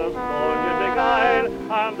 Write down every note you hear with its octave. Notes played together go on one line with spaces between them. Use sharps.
B3
C4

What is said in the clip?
have stolen you beguile, and